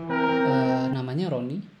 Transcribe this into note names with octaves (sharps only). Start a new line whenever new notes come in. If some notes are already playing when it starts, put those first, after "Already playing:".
Already playing: E3
C4 A#4
C4
C4
C4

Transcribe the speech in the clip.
uh, namanya Roni,